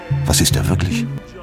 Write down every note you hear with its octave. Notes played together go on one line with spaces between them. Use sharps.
E2 C#3
F2 C#3
C#3 A#3